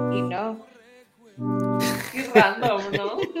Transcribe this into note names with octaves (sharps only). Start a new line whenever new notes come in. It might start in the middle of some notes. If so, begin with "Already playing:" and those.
Already playing: B2 B3 D4
B2 G3 D4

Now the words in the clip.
Y no. Qué random, ¿no?